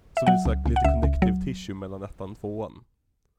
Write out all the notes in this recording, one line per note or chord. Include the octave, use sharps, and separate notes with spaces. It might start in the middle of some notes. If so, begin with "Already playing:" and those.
E5
F#3 F#5
C#2
C#2
F#5
C#2 E5
C#2
F#3